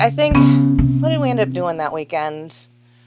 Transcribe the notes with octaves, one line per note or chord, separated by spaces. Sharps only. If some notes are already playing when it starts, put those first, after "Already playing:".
Already playing: C#3
D3
C#3 B3 C#4
C3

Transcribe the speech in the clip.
I think what did we end up doing that weekend?